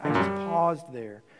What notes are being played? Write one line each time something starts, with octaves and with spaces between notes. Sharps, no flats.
D3
A#2
F#2
G3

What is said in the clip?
I just paused there.